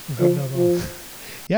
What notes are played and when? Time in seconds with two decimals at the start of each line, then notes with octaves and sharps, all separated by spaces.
0.20 F3
0.55 F3